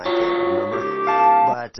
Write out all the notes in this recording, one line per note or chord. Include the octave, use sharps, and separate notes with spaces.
F4 F#4 C#5
C#2 G#2 G4
F5 A5